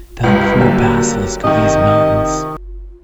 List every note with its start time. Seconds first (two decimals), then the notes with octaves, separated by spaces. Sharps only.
0.24 C#2 G2 B4
0.58 D3 F#3 A#3 G4
1.44 C3 D#3 D#5